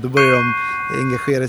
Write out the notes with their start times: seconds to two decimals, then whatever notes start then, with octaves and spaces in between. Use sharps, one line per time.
0.17 C#6 F#6 G6 C7 D#7